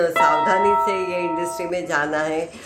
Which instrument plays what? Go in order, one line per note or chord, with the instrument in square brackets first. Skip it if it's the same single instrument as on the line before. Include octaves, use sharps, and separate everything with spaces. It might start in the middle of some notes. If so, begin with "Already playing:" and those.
[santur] E5 A#5